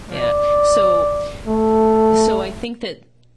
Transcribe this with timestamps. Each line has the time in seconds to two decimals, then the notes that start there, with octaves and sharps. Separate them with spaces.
0.15 D5
1.47 A3